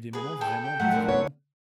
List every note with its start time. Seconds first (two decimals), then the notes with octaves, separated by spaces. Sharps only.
0.13 G#4 B4
0.41 A4 G5
0.64 G5
0.80 F3 F#3 A3 F#5
0.94 C4 D4 A#4
1.09 B3 C#5